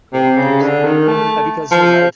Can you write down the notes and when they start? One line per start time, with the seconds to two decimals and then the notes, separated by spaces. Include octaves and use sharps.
0.14 C3
0.38 C#3
0.62 D3
0.84 D#3
1.08 A3
1.72 F3